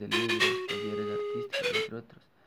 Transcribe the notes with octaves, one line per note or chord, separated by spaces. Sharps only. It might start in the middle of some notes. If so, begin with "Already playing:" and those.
F4
F4
F#4
G#4
C#5
B4
A4